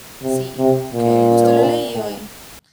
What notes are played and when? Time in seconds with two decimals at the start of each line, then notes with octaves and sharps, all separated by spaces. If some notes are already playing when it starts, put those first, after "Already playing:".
0.23 C3
0.58 C3
0.94 A#2